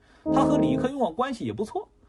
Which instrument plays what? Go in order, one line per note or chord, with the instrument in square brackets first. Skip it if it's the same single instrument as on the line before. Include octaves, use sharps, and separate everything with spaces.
[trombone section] D#2 D#3 A3 C4 D#4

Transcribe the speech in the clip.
他和李克用关系也不错，